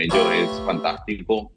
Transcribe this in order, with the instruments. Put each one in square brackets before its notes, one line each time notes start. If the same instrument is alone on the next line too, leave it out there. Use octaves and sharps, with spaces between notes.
[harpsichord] A3 F4 G4 A4 B4 C#5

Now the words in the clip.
ellos es fantástico.